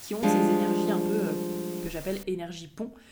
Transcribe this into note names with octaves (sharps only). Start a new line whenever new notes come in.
F3 G3 G#3 D4 F4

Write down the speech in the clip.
qui ont ces énergies un peu euh, que j'appelle énergie pont.